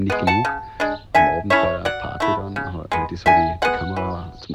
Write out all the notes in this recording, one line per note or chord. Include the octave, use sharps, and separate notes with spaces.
G#3 B3
F#5 A5
C#3
G#3 D4
D3 E5 G#5
A3 C#4 E4 C#5 E5
F#3 D5 F#5
A3 E4
C#3
G#3 B3
D3 E5 G#5
G#3 B3 F#5
E3